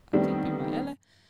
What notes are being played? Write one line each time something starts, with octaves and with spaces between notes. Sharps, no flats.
D#3 G3 A3 B3 C4 D4